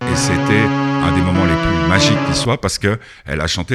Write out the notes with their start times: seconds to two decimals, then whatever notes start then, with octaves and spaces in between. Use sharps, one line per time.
0.01 B2
0.13 C#3
1.35 E3
1.96 D3
2.15 C#3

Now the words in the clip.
Et c'était un des moments les plus magiques qui soit parce que elle a chanté